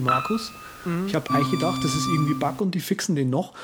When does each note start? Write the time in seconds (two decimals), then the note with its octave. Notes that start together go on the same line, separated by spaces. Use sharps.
0.09 D#6 E6
1.30 C3 D6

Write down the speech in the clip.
Markus. Mhm. Ich habe eigentlich gedacht, das ist irgendwie Bug und die fixen den noch.